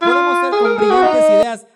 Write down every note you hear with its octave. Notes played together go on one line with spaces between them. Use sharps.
F4
G#4
A#4
G#4
F#4
D#4